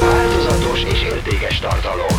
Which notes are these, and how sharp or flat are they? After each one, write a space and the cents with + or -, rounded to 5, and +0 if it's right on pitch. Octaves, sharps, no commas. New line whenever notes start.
F3 +0 A#4 -5 F#5 -20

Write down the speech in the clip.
Változatos és értékes tartalom.